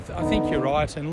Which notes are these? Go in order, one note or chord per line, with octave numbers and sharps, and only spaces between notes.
D3 B3 D#4